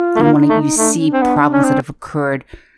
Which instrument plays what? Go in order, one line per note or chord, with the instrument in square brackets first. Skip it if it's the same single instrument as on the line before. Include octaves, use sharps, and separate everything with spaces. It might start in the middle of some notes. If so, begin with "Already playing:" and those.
Already playing: [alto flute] F4
[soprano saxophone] A3
A#3
[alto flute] D#4
[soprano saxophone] A3
[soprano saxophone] A3 [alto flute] D#4
[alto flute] D4
C#4
D4
[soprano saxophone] C4
B3
C#4
C4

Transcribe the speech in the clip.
you know when you see problems that have occurred